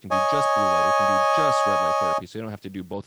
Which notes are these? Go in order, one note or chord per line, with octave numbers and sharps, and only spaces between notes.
C#5 D#5 G#5